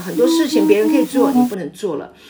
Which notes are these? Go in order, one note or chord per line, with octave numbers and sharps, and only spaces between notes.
D#4
E4
D#4
D#4
C#4
B3